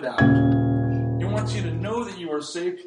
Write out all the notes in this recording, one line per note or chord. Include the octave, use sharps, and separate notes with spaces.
D#1 C#3 G#6